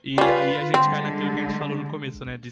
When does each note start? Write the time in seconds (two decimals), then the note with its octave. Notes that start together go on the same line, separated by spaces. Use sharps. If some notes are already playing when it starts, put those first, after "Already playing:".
0.18 G3 C#4 F4 B4
0.74 D3 G3 G#3 C4